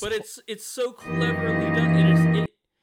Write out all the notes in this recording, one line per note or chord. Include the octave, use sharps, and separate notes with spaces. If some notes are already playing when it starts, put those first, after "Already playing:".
F#2 D#3 E3 A#3 G4 D#5